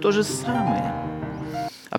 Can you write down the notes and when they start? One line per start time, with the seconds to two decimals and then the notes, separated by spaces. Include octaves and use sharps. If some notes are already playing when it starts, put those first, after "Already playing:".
Already playing: D#3
0.11 G1
0.29 C3
0.44 F1 F5
0.54 G5
0.66 D#2 F5 G#5
0.85 D#2
1.04 D#3
1.22 C2
1.41 D#3
1.53 F5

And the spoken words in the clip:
то же самое. А